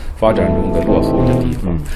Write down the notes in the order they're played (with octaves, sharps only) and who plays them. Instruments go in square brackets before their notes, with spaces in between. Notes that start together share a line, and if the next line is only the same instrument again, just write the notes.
[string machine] G2 [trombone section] B2 A3 E4
[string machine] A2 [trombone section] C3 E3 A3 C4 D#4
[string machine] B2